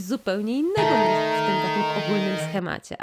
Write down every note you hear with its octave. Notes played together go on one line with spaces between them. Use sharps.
D#3 A3 A#5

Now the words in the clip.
zupełnie innego niż w tym takim ogólnym schemacie,